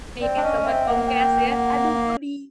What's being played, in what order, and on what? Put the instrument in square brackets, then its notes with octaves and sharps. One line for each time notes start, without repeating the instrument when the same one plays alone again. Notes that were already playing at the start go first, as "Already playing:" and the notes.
[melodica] C4 [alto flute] D5
[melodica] D4
[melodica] C#4 [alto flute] D#5
[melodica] C4 [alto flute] E5
[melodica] A#3 [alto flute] F#5
[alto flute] F#5
G5
F#5
F5